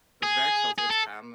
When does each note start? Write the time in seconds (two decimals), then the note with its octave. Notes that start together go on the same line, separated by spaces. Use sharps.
0.23 G#4
0.78 G#4
0.90 A4